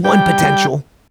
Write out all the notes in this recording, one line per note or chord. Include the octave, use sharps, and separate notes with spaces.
G3 G5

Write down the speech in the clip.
one potential,